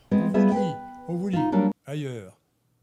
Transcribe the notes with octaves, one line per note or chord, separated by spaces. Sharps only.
G#3 B3 C4
G3 B3 F4 G#4 E5
B4 G5
D#4 F4
F#3 G3 A#3 D4